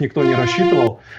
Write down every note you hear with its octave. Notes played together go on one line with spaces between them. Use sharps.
F4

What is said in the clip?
никто не рассчитывал.